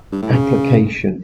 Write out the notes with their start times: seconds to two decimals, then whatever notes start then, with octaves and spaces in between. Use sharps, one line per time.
0.12 G2
0.22 A2
0.32 C#3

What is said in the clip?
application.